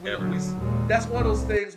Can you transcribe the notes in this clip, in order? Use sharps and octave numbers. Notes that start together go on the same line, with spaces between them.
A#2 D3 F#3
D#2 A#2 G#3
C2 A2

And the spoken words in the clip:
We, we that's one of those things